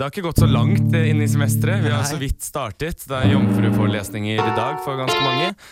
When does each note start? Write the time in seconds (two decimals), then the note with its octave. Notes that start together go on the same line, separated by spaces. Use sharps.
0.38 A2 D3
3.23 A2 G3 D4
4.38 F#4 A4 A#4
5.08 F4 A4